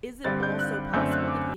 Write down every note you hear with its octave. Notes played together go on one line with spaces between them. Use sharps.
G2 D3 G3 C4 A6
G6
F#6
F#2 D3 A3 C4 G6
F#6
D6